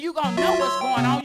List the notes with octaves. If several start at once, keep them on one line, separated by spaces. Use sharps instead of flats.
F#3
F4 F#4 E5
C#5 C6 E6
G5
C3 B3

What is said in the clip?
you're going to know what's going on.